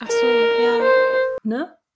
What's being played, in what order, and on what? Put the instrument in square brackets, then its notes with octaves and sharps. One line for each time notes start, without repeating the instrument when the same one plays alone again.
[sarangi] A#4
C5